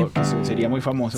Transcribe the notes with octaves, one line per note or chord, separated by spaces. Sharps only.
D2 G3 B3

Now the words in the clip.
se- que, se- sería muy famoso.